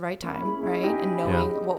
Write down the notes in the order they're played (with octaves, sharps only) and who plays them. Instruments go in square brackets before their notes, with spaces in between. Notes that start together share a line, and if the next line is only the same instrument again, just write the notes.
[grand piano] A#3 C#4 [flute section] B5
[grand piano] C#4 E4 [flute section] G#4
[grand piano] C#4 E4 [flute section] D#5
[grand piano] D#4 G4 [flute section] G#5
[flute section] B5
G#4
D#5